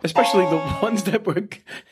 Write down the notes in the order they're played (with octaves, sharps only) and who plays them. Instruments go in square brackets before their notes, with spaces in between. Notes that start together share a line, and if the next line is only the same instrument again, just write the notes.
[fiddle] C#4 C#5 [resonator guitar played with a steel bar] F5 A5 A#5